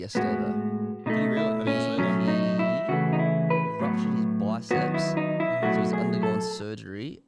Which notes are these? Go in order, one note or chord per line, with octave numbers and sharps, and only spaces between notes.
A2 G#3 B3 F#4
B2 A3 D#4
E4
C#4
B2 F#3 A3 C#4
D#4
E4
C#3 E3 A3 F#4
D#4
E4
B4
A2 F#3 B3
D#3 F#3 B3 F#4
E4
D#4
E4
B2 F#3 A3 F#4
G#4
A4